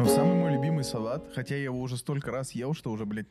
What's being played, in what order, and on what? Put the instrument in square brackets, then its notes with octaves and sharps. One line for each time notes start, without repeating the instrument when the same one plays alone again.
[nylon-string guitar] A#3 C#4 G#4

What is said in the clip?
Ну, самый мой любимый салат, хотя я его уже столько раз ел, что уже, блядь,